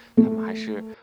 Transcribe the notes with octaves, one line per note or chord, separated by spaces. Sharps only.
A3